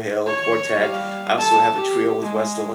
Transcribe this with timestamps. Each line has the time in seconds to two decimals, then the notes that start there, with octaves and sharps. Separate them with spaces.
0.26 C#5
0.78 G3 F5
1.38 A4 A5
1.75 G4
2.22 G#3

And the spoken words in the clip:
Hill quartet. I also have a trio with Westlow